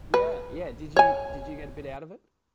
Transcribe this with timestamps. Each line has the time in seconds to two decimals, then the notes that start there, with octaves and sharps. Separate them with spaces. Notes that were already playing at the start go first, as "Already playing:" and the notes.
0.14 B4
0.96 C#5 G#5